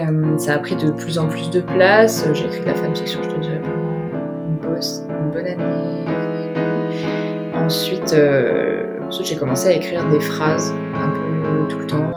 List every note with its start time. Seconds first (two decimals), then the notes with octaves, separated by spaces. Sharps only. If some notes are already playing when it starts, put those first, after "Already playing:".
0.21 A#2 F3 A#3 C#4 F4
0.70 A#2 F3 A#3 C#4 F4
1.20 A#2 F3 A#3 C#4 F4
1.67 A#2 F3 A#3 C#4 F4
2.16 F3 G#3 B3
2.66 F3 G#3 B3
3.14 F3 G#3 B3
3.62 F3 G#3 B3
4.11 C3 E3 A3 D4
4.60 C3 E3 A3 D4
5.09 C3 E3 A3 D4
5.57 C3 E3 A3 D4
6.06 E3 G#3 B3 D#4
6.55 E3 G#3 B3 D#4
7.03 E3 G#3 B3 D#4
7.52 E3 G#3 B3 D#4
8.02 F#3 A3 C#4 F4
8.49 F#3 A3 C#4 F4
8.99 F#3 A3 C#4 F4
9.47 F#3 A3 C#4 F4
9.96 A2 E3 G#3 C4
10.45 A2 E3 G#3 C4
10.93 A2 E3 G#3 C4
11.42 A2 E3 G#3 C4
11.91 B2 G#3 C4 D#4